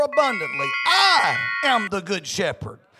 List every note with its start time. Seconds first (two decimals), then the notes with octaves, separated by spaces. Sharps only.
0.13 C#6 B6
0.23 C7
0.28 F6 C#7
0.43 C#6 D7
0.53 D#7
0.59 C#6 F#7
0.74 F6 C7
0.85 B6
0.89 F6 A#6
1.04 F6 B6
1.17 F6 A#6
1.30 F#6 B6